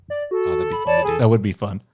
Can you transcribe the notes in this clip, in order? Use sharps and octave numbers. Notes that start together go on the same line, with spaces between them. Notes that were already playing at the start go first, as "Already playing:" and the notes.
D5
F#4 A4
B5
C#5 D5 A5
G#4 A4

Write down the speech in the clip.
Oh, that'd be fun to do. that would be fun.